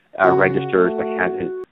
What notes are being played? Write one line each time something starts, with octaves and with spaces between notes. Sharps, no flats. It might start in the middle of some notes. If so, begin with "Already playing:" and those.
C#3 F#4
A3